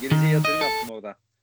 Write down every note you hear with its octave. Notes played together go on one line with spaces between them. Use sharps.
D#3
D#5
A4